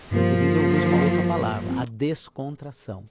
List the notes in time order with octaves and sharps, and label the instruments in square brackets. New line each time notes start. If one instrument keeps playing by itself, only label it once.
[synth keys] G2 G3 A#3 G4 A#4 [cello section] F3
[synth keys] C4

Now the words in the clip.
Inclusive, eu uso uma outra palavra, a descontração.